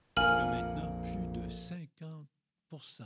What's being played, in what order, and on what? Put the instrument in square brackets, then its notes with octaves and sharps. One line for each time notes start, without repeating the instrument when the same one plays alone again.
[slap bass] A#1 F2 A#2 [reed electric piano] A#4 F5 [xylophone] G#5 F6 F#7